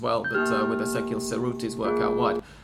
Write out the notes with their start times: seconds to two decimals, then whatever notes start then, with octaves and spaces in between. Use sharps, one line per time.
0.24 G6
0.34 A#3 D#4 G4 F6
1.84 A#3 F4 G#4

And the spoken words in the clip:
well, but uh, with Ezequiel Cerruti's work out wide.